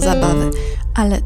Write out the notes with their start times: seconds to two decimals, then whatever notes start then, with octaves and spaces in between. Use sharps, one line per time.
0.02 C#4
0.12 C4
0.22 D3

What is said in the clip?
zabawy, ale